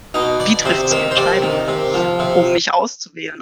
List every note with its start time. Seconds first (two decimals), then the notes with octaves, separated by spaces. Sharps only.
0.14 B2 D#4
0.40 D5
0.65 C3 C5
0.91 D#3 C5
1.11 C5
1.17 C3 D5
1.42 D#3
1.68 C3
1.94 F3
2.19 C3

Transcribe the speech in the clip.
wie trifft sie Entscheidungen? Um mich auszuwählen.